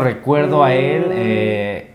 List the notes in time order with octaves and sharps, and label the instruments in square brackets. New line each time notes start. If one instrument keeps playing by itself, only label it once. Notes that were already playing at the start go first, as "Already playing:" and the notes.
[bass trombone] F#3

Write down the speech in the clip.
recuerdo a él